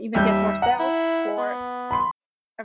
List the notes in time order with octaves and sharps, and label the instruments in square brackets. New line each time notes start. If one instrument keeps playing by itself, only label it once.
[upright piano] D#2 G3 G6 [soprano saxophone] E5
[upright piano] F#5 A#5
[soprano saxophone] E4
B3
[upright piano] B5 C6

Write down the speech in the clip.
even get more sales for a